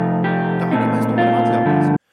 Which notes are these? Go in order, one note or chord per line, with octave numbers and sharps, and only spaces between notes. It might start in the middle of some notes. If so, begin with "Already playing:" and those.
Already playing: C3 F3 A3 D#4
G4
A#2 A3 C4 D#4
F4
G2 D3 F3 A3